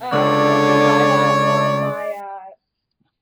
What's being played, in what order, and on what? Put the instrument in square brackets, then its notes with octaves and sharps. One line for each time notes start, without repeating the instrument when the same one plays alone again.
[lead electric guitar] C#2 [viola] D3 [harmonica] C#5 [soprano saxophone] D5